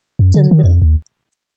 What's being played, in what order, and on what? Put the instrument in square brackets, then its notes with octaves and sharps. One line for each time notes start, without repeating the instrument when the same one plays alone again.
[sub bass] F#2
D3
D#3
F2
D#2